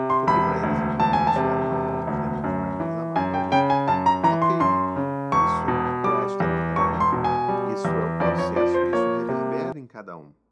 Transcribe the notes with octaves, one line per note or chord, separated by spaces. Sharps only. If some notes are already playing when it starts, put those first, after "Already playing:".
Already playing: C3
C6
E1 B5
D2
E1 A5
G#5
A5
C3
E1
D2
F#2
E3
F#2 G#5
G5
C#3 G5
G#5
F#2 A5
A#5
E3 A#5
C6
F#2 C6
C#3
E1 C#6
B2
G3 D6
E2
E1 C#6
C6
B2
G#5
G3
E2
F2 D5
C#5
F3 D5
C5
A#3 C#5
C3